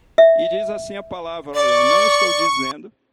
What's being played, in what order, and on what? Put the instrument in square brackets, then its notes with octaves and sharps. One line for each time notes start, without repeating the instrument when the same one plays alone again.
[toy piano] E5
[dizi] D5 [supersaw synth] C#6